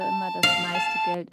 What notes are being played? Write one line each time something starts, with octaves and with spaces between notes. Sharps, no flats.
A5
F5
A5